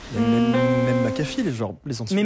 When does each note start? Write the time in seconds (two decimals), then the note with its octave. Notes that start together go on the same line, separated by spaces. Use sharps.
0.16 A#3
0.54 C4